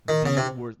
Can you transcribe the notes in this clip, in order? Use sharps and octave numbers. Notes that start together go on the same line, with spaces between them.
D#3
C#3
C3